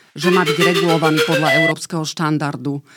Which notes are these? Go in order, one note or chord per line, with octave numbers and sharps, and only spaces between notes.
F4
G4
A4
G4
G4
A4
A#4
A#4
C5
E5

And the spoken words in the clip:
že má byť regulovaný podľa európskeho štandardu.